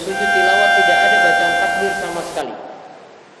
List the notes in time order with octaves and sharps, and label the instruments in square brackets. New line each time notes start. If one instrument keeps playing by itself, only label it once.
[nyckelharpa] F5 G5